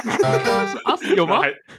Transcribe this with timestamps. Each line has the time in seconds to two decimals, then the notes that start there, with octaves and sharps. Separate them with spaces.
0.23 C3 G4
0.45 G3 A#3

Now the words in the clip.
啊，有吗？